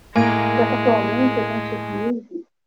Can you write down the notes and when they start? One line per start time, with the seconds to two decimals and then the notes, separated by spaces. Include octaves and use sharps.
0.16 A2 G#3 A#3 G#5 G#6 D#7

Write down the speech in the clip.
Já que atualmente a gente vive